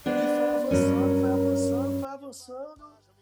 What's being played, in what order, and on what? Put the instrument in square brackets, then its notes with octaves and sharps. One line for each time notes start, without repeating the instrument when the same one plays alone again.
[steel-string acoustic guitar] B3 C4 D4 [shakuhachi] D5
[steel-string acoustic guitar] G2 F#3 C#4 [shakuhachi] A#4